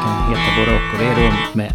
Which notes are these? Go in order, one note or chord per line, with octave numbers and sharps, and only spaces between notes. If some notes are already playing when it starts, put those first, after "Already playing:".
Already playing: B2 E3
E3 A3
D3 G3
E3 A3
E3 A3